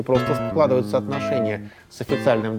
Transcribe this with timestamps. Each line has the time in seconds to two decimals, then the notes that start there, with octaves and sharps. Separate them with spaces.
0.15 B2 F4 A4 C#5 E5
0.27 B2
0.39 A#2
0.51 G2
0.64 G#2
1.12 A3 C4 E4
2.09 A2 G4 C5 F5 A5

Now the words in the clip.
просто складываются отношения с официальным